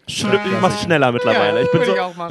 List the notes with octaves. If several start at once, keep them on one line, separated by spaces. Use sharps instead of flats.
G#3
B4